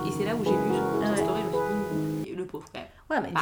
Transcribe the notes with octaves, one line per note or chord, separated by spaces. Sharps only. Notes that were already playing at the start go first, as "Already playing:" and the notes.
Already playing: F#1 E2 D#3 F#4 A#4
F#1 F#2 E3 G#3 G#4 B4
F#4 A#4
E4 G#4
F#1 E2 C#3 E4 G#4
G#4 B4
G#1 G#2 D#3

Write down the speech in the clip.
Et c'est là où j'ai vu son, Ouais. story je me suis dit le pauvre quand même Ouais, mais Bah.